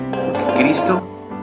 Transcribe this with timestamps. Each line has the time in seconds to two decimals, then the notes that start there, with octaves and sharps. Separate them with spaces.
0.13 C4
0.35 D4
0.49 F4
0.56 E4
0.78 F4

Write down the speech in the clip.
porque Cristo